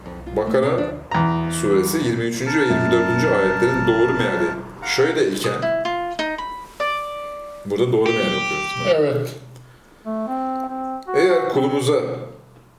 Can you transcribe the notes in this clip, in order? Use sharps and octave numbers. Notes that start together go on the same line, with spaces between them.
F2
F4
A3
C3
D4
E2 A#5
A#4 A5
F#2
F5 F#5 A#5
D#6
E4
F4
D#4
B5
D5
G4
A3
C4
C4
F#4
F#4
C4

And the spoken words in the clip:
Bakara suresi 23. ve 24. ayetlerin doğru meali şöyle iken burada doğru meal okuyoruz. mi? Evet. Eğer kulumuza